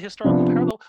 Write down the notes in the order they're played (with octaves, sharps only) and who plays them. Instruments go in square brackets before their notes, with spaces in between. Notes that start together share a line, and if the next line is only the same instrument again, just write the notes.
[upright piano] C3 F3 B3 D4 F4